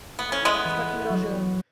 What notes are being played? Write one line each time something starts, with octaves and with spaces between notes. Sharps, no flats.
A3 B3
C#4
G#3 B3 E4
E3
A4
F#3
B3